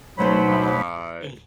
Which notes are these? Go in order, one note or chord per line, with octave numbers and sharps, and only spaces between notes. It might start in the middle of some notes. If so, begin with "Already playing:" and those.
D2 B2 F#3 D#4 C5 B5